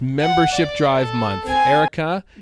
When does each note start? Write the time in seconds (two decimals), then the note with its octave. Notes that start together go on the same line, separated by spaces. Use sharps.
0.20 F#5
0.52 D5
0.95 A4
1.45 C4 G#5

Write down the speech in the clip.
membership drive month. Erica,